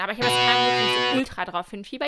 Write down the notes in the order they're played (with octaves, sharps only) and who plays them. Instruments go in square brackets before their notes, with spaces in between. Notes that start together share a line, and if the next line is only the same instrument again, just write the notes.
[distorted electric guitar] F#4 B4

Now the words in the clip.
Aber ich habe jetzt kein Buch, wo ich so ultra drauf hinfieber.